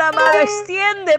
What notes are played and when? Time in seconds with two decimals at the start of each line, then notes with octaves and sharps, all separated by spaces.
0.13 A4
0.19 C5
0.26 A#5
0.33 G#4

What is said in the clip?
amado, extiende,